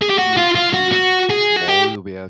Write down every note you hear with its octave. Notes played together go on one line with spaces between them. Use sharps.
G#4
G4
F#4
F4
F4
F#4
F#4
G#4
F#4
G4